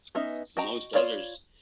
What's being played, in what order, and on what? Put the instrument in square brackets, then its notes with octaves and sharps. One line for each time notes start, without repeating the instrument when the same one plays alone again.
[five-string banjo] B3 C#4 D#4 D#5 E5
F#4 D#5 G5 A#5
F4 C#5 D5 F5 B5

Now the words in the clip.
most others,